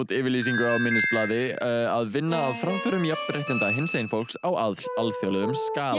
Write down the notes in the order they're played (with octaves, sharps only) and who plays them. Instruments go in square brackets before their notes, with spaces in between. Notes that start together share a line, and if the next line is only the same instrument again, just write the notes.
[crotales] G6
G#6
E7
C7
A#6
[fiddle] A#3
C#5
D5
E6
[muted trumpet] B4
A4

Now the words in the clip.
út yfirlýsingu á minnisbladi uh, að vinna að framförum jafnréttinda hinsegin fólks á al alþjóðlegum skala.